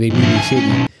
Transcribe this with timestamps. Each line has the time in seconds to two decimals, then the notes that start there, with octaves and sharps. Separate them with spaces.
0.10 G#2 F3
0.22 D4 E5
0.36 G#5
0.57 C#4
0.69 B1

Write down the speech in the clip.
de miniserie